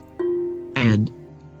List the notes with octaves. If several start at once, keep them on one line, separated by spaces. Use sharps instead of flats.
F4